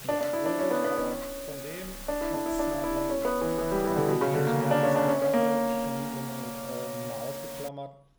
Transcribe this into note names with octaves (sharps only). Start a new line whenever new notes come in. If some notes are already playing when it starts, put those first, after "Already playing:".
D4
D4
E4
D4
C#4
B3
B3
C#4
D4
E4
D4
E4
D4
E4
E4
D4
C#4
B3
E3
E3
G3
E3
D3
B2
C#3
D3
A#3
D4
C#4
D4
C#4
C#4
A#3